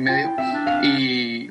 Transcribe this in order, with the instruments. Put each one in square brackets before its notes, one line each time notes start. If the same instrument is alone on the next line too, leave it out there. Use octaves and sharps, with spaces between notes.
[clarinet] F4 [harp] G5
[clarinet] E4
[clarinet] C4 [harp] E5
[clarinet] D4
[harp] F5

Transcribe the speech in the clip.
medio y